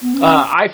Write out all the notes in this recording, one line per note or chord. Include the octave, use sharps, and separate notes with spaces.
B3
C#4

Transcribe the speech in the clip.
uh, I